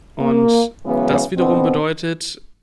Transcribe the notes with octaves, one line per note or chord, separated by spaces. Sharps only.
A#3
C#3 E3 F#3 G#3 B3
B2 D3 B3 C4